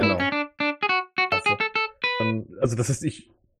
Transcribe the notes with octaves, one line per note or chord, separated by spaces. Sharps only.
E4
C#4
D4
D4
G#4
F#4
F#4
A4
G#4
A4
A4
B4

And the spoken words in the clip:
Genau. Klasse. Dann, also das heißt, ich.